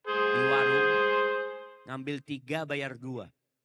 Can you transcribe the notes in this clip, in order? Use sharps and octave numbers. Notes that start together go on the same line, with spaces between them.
G#4 C5